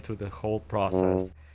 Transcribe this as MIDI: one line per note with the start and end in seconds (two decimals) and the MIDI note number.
0.91 1.22 42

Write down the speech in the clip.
through the whole process.